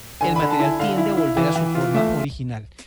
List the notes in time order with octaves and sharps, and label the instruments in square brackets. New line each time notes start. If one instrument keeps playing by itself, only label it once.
[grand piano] D3 G#5
B5
D3
A5
E4 G#5
D3 F5
E4
E4
E3
E3
F4
A3 E5